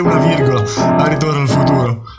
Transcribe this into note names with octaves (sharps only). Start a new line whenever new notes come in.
F2 C3 F3 G#3 D4 G#4
G#4
F2 C3 F3 G#3 D4
F2 C3 F3 G#3 D4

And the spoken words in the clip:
una virgola a Ritorno al futuro.